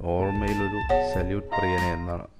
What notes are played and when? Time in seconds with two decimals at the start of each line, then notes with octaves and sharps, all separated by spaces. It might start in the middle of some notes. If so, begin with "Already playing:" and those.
0.19 D#1 A5
0.89 B2 G#4 C#5 F#5
1.52 D#5 F5 A#5 C6 A#6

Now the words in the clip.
ഓർമ്മയിലൊരു സല്യൂട്ട് പ്രിയനെ എന്ന